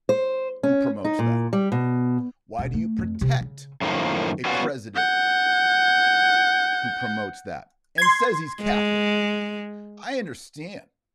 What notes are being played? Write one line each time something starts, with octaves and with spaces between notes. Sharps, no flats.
C5
C#4
D#4
A#2
G3
B2
E1
A3
F2
C3
C#3
F#2 A2 D#3 F3 A#3
F#3 G3 B3 C#4 F4 F#4
F#5 G6
C6 G#6
G#3